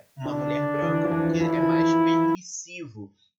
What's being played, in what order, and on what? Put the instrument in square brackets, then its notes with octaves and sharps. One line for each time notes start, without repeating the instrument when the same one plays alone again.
[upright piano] D3 [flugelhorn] D4
[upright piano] E3
F3
E3
[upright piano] F3 [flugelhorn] E4
[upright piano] E3